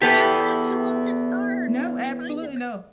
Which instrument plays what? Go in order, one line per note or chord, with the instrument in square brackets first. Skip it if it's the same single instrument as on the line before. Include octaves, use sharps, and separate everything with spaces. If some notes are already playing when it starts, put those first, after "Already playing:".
[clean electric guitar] E2 B3 [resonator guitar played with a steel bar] G4 A4 B4